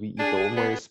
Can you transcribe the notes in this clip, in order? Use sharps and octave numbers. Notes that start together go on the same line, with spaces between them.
D4 G#4
B3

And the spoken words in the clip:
wie ich damals